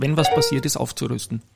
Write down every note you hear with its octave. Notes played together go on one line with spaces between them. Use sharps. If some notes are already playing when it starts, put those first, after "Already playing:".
C#5
F#5
A#4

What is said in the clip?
Wenn was passiert ist, aufzurüsten.